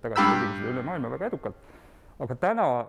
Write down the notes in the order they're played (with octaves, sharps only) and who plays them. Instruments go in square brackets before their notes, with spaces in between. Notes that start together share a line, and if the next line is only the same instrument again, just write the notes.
[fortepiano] G2 G4 B5 E6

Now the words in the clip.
tagasi tegime seda üle maailma väga edukalt aga täna